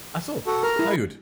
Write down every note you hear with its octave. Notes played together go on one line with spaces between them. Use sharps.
F#4 A4
A#4 A#5 F6
E4 G#4